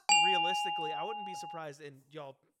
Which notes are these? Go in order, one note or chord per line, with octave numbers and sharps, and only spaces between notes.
G#5 F7